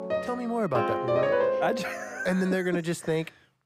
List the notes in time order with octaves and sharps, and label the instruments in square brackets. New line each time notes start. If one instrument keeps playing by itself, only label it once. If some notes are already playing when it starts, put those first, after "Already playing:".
Already playing: [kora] F#3 A3 C#4
[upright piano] D#5
[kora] G#3 C4 F4
[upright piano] D5
D#5
C#5
B4
C5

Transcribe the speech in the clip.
Tell me more about that. I j- And then they're going to just think,